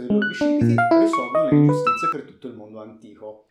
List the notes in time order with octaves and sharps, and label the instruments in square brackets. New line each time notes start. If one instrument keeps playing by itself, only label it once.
[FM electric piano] G#3
F#6
D4
A#2
F5
E4
C#6
D#5
D3
B4
E6